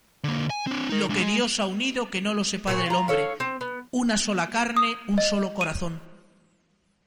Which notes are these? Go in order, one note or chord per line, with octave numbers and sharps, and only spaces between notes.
D3 A#3
G#5
C4 D4
D#4 A#4
G#3 D4
G#3
A#2 F#3 F#4
F4 A#5
A4 C#5 F5
C4
B3
D#6
D#5
D#7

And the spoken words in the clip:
Lo que Dios ha unido, que no lo separe el hombre. Una sola carne, un solo corazón.